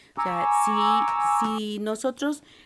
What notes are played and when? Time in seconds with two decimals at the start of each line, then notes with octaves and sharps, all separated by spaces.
0.18 G#5 A#5 C#6 D6 E6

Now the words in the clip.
O sea, si, si nosotros